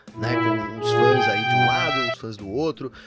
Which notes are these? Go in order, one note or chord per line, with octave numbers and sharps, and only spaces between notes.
A#2 E4
A#2 G#4
G5
B2 G5
E5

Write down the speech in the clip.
né? Com os fãs aí de um lado, os fãs do outro,